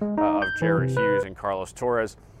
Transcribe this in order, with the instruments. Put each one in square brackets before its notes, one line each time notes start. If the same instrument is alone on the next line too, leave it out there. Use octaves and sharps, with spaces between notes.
[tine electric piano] G#3
D#4
G6
E3
C3
B4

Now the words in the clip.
uh, of Jared Hughes and Carlos Torres.